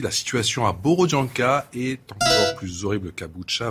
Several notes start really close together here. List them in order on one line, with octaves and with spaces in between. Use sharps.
F5 E4 B4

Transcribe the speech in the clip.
La situation à Borodjanka est encore plus horrible qu'à Boucha.